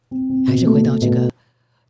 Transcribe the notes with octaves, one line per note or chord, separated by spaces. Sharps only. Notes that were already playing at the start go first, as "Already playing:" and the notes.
C4
C4
B2
A3
A3
B2